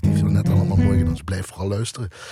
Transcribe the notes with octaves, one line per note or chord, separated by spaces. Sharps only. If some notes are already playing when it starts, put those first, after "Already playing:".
G2 D#3 F#3 G#3
F#2 C#3 F3
F#1 E2 B3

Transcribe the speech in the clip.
Die heeft het net allemaal mooi gedaan. Dus blijf vooral luisteren.